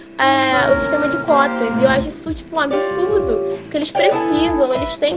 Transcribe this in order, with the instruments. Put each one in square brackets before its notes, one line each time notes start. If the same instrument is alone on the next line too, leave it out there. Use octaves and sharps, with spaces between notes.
[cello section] G#2 D#4
[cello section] D#2 C3 A#4 [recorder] C#4
[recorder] A#3 [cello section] G4 C5
[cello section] A2 C3
[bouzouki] F4 G4 C#5 D5
C#5 D5 G5
B3 E4 A4 G#5
B4 E5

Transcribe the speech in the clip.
é, o sistema de cotas. E eu acho isso, tipo, um absurdo. Porque eles precisam, eles têm